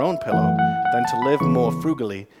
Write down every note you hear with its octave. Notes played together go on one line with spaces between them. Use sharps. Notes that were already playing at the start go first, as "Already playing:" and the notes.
Already playing: E5
F#2 E3 A3 F#5
F#5
F#5
A5
B5
C#2 C#3 E3 B3 C#6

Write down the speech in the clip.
own pillow than to live more frugally